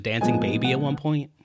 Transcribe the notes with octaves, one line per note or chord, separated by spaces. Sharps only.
A#2 F3 G#3 B3 G#5
F#5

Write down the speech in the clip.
dancing baby at one point.